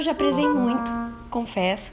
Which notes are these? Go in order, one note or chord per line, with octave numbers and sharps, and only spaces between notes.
G4
F3
B4
G3
A#3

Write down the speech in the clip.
já prezei muito, confesso